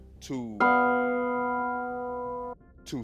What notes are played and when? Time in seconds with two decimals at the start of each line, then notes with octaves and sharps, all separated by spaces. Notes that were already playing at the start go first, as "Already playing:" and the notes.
0.60 B3 F5